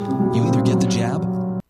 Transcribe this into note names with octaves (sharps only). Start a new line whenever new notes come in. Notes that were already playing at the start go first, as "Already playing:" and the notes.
Already playing: A2 G3 G#4
C3
B2 G3
A#2
F#2 C4
G2
F#2
G2 F#3
F#3
F#3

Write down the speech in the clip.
you either get the jab